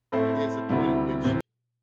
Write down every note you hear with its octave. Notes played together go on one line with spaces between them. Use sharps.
A2 A3 C4 E4 C5
D2 C3 G3 E4
C3 E3 C4